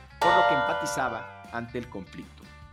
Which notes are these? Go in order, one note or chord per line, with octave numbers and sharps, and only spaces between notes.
B4 D5 F5 A5 A#5